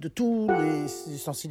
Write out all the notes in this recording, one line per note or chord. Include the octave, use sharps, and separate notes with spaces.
F4 G4 A4 F#5